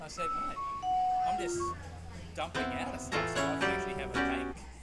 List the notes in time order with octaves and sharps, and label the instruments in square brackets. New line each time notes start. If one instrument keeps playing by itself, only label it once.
[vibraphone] E6
C#6
F#5
F4
C#6
[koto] B3 C4 E4
A2 E3 F4 A4 C#5 A#5
C#4 E4 C#5 F#5
F#3 G3 G4 D5
B3 C#4 F#4 G4 D5